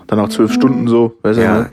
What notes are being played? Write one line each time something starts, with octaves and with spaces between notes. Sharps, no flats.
A3
B3
B3